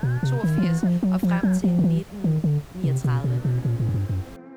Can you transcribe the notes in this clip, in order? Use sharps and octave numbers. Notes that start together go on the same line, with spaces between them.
B2
C3
D#3
F3
E3
F3
F#3
F3
F#3
F3
D#3
E3
D#3
D3
C3
B2
B2
B2
A#2
A2
F#2
G2
F#2